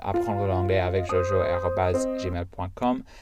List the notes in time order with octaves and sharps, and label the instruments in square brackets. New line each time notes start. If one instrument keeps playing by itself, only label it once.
[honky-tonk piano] F4
[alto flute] D#5
[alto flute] C5 [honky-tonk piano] D#6
[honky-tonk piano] C4 [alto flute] D#5